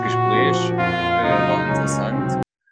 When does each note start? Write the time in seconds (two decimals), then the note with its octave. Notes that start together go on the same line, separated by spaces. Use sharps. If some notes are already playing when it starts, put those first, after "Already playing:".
Already playing: A#2 F#4
0.34 F3 A#3
0.78 F2 F4
1.23 C#3 F#3 A#3 D#4
1.68 C#2 C#4
2.11 C3 D#3 F#3 C4